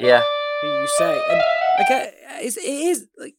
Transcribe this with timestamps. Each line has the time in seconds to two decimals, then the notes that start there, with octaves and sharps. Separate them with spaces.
0.04 D5
0.98 D#5
1.14 D#5
1.30 E5
1.39 F5
1.46 E5
1.61 F#5
1.77 G5